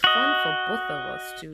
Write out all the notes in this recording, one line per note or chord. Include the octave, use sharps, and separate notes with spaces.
F#4 D#5